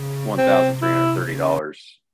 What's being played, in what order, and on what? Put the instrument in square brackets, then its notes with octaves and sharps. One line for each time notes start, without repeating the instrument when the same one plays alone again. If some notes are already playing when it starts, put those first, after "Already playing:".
Already playing: [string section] C#3
[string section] C3 [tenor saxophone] C4
[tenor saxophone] E4
[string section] C#3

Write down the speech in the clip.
one thousand three hundred thirty dollars.